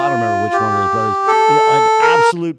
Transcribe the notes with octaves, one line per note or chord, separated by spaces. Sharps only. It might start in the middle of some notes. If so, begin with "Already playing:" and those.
Already playing: F4
G4
A4
A#4